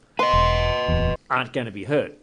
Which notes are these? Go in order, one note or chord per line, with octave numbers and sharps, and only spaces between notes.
B4 D#5 C6
E1
D1 E2